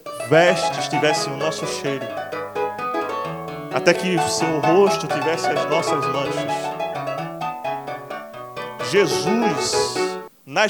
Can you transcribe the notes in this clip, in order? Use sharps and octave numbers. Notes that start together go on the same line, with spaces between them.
D5
E5
F#5
E2 E5 G#5
E5 G#5
C#3
D5 F#5
E3 F#5 A5
E5 G#5
G#3
G#2 A4 C#5
C#5
F#3 B4 D5
A3 C#5 E5
C#5 E5
G#2
D5 F#5
G#2 B4 D5
G#3 G#4 B4
B3
E4 G#4
G#2
A4 C#5
E2
D3
F#3
A3
E2 F#5 A5
C#3 F#5 A5
G#3 F#5 A5
E2 E5 G#5
B2 D5 F#5
F#5 A5
F#3
D5 F#5
B3 C#5 E5
A4 C#5
B2
E4 G#4
E2 G#4 B4
A4 C#5
D3 G#4 B4
C#5 E5
F#3 E5 G#5
F#5 A5
E2
E5 G#5
C#3 D5 F#5
C#5 E5
E3 D5 F#5
B3 F#5 A5
C#3 E5 G#5
B2 D5 F#5
A3 D5 F#5
B2
A3 B4 D5
G#2 B4 D5
A4 C#5
F#3
F#4 A4
B3 F#4 A4
E4 G#4
G#2
F#4 A4
B2 G#4 B4
F#3 F#4 A4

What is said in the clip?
vestes tivessem o nosso cheiro, até que o seu rosto tivesse as nossas manchas. Jesus, na